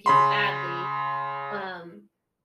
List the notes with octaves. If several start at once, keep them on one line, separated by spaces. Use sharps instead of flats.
C#3 B5 C6